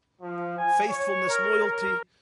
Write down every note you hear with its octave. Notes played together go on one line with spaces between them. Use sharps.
F3
G#5
C#5
A#4
A#4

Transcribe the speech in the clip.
faithfulness, loyalty,